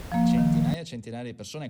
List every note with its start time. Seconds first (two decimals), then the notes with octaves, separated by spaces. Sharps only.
0.12 F3 A#3
0.38 D#3